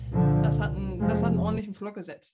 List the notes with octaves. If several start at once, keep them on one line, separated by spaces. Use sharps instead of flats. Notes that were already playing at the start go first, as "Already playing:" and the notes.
Already playing: C2 A#2
D3 F3
F1 F2 C3 F3 G#3